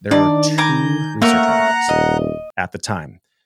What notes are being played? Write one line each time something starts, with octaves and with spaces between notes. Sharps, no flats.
D#3 D4 D#4 D5
G#5 A#5 D6 G6
A3 A#3 C#4 A#4 F#5 A#5
D#1 D#5